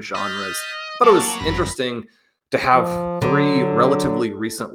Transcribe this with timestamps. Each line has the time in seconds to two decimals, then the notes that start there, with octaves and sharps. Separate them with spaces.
0.15 D#5 F6 G6 A6 B6
1.04 F#3 A#3 A5 C#6 D6
1.40 G#1 F#2 B5 A#6
2.74 F3
3.22 D3 F#3